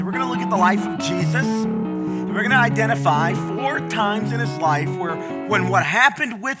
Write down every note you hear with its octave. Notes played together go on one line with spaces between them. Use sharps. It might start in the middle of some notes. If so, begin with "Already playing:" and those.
Already playing: F#3
E4 A5
F#3 A5
G#3 G#5
E4 F#5
C#4 E5
D#3 C#5
A3 A4
F#3
D#4
F#3
G#3
C#3
C#4
C#3
A3 G#4
F#4
G#4
E3
C#4 G#4
E3
G#3 F#4
C#3
D#4 F#4
C#3
F#3 F#4
E4 G#4
C#4 F#4
B2 A4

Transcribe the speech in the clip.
And we're going to look at the life of Jesus and we're going to identify four times in his life where, when what happened with